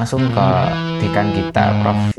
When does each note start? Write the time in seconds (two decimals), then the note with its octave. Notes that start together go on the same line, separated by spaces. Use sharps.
0.18 C3
0.29 A#2
0.41 C3
0.52 C3
0.64 E3
1.57 G#2